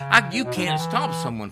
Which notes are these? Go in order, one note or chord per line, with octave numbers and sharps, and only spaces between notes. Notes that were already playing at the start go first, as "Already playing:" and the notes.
Already playing: C#3
A2
B2
G#2
D#3
E3